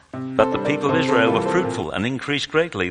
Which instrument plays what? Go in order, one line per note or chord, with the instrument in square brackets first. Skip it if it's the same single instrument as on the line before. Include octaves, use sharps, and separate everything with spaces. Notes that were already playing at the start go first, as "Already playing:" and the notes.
[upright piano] C3
A4 C5
G3 D4
A#4 D5
C3 A4 C5
A4 C5
E3 G3 A#3 F4 A4
A4 C5
A#2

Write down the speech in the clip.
but the people of Israel were fruitful and increased greatly.